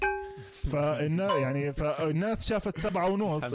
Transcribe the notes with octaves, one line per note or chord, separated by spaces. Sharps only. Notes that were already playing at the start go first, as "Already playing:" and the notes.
G4 G#5 G6
C#5 B5 C6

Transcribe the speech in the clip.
فالنا يعني فالناس شافت سبعة ونص.